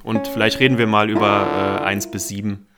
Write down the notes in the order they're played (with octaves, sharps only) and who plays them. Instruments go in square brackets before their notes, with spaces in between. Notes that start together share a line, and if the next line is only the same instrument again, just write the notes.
[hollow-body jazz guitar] C#4
[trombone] D3 [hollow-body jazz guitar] E4 F4 A#4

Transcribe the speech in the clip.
Und vielleicht reden wir mal über äh, 1 bis 7